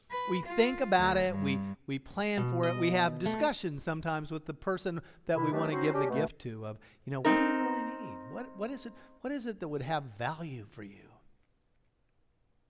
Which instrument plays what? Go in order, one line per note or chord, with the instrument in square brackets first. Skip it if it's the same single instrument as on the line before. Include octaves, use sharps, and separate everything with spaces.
[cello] B4
F4
D2
G2
[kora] B2
D#5
A3
[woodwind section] G2 C3 E4
D#3 E3 F#3 A3 D4 G4
F#3 C4 C#4 D#4 F#4 C5
C#4 D4 F#4 G4
B2 A3
[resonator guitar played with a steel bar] C4 D#4 A#4